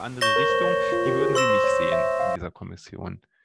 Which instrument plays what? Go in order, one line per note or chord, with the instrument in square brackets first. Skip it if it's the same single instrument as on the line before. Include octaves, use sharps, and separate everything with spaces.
[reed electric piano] C#5 [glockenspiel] C#6 G6 A#6 E7 G7
[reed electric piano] A#4
C5
C#5
F4
G4
G#4
[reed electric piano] C5 [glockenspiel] C6 E6 A#6 E7
[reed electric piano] C5
C#5
E5
F5